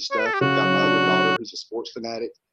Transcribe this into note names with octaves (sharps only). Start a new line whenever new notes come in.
C#5
B4
A4
G4
C#3 F#4
F#3
D4
F#3